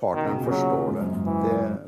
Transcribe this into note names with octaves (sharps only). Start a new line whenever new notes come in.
B2 D#3
C#3
B2
A#2
C#3
B2 F#3
G#2
F#2
G#2
E3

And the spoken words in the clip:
partneren forstår det. Det,